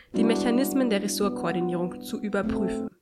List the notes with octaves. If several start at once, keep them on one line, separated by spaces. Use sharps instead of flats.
G3 G#3 B3 D4 E4 F#4
B3
A3 C4 A4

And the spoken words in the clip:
die Mechanismen der Ressortkoordinierung zu überprüfen.